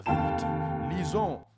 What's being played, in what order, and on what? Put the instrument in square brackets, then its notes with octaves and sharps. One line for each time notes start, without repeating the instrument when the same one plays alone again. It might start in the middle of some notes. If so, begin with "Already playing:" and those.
[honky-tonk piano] F1 D#2 F5 G5 A5 E7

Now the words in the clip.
vérité. Lisons